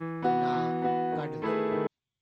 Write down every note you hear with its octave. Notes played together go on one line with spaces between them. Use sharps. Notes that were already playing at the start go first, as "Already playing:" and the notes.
Already playing: E3
B3 F#4
E3
B3 F#4
D#3
A3 E4 G#4 B4
D#3